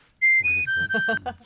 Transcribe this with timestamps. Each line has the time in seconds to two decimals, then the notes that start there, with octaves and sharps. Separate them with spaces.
0.22 C7
0.44 D#7
0.67 G6
0.89 G6